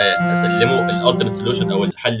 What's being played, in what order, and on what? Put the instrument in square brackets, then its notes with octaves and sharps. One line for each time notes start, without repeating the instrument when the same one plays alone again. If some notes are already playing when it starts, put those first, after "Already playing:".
Already playing: [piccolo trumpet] F5
[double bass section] F3
F3
G3
F3